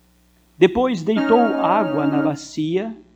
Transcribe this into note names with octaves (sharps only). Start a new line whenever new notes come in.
C#4 D#4 F6